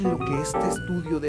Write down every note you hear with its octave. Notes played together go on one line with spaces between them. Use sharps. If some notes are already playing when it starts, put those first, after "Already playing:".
A#2 B3 F#4
A1 C3 F#4 D#6
A4 C5
E3 G3 A#3 C#4 G4 A4
A#1 F#6
A#4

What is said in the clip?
lo que este estudio de